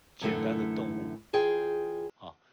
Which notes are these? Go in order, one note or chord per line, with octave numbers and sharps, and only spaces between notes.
F#2 A2 D3 E3 A3
E2 F4 G#4 G5